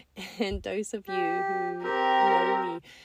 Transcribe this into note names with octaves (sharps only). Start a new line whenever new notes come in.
G4
C4 G4 A#4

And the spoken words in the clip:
And those of you who know me